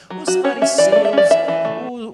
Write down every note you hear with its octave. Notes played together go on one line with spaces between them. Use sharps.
F#3
F#3 F#4
C#4 C#5
C#4 E5
E3 D5
A3 D5
E5
C#4 D5
E3 E5
E3
A3